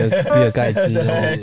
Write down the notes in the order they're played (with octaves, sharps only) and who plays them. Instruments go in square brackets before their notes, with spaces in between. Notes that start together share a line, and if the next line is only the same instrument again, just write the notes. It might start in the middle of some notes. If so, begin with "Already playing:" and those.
[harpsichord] D4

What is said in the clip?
尔比尔盖茨